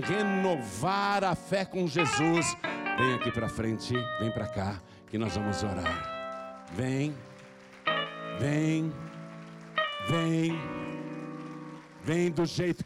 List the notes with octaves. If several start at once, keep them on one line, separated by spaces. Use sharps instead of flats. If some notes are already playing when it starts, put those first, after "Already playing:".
F#3 A#3 C#4 G4
G#4
A4
G#4
G4
E4
F4
D3 F#3 A#3 D4 E4
G4
C5
C#5
D#5
D5
D#5
G3 C4
D#5
E5
E3 A3 C#4 D#5
D5
D#5
D#5
D5
D#3 F#3 B3 D4